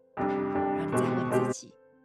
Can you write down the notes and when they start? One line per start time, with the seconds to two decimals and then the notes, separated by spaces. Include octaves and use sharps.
0.17 F2 C3 G3 D4
0.54 F2 C3 G3 D4
0.92 B2 G#3 C4 G4
1.30 B2 G#3 C4 G4